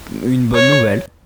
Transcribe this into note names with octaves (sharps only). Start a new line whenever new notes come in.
C#5